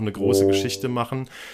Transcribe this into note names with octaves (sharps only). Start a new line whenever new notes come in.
G2